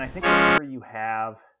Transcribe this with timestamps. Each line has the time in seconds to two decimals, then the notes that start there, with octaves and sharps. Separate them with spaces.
0.22 F3 G#3 C#4 C#5